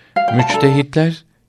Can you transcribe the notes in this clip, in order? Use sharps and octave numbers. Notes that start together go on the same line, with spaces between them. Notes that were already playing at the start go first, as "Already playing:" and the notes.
F5
G5
A5
D4 A4 A#5